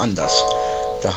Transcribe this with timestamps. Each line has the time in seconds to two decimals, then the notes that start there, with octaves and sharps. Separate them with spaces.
0.22 A4 B4 C#5 D#5 F#5 C6